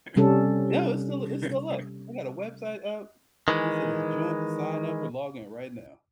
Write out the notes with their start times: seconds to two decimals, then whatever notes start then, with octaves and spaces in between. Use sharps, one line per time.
0.16 C3 G3 C#4 A4
3.48 D#3 E3 G#3